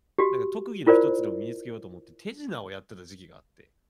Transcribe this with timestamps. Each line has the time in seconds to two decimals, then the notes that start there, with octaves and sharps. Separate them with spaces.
0.19 F#4 G4
0.87 E4 F4 A#4 C5 D5